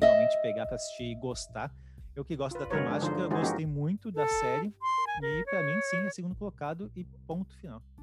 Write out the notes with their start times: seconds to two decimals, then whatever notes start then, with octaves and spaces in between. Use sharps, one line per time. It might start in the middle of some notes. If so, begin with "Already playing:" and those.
0.02 D#5 E5
2.51 F4 B4
2.70 D3 F#3 G#3 A#4 B4 C#5
2.89 G#3 D4
3.01 D3 F3 D#4 F4 C5
3.30 E3 G#3 E4 F#4 G#4 C5
3.42 F3 A#3 C#4 D#4 F#4 G4
4.15 A4
4.82 C6
5.07 G#5
5.22 A#4
5.46 C#5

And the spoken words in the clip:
realmente pegar para assistir e gostar. Eu que gosto da temática, gostei muito da série e para mim sim é segundo colocado e ponto final.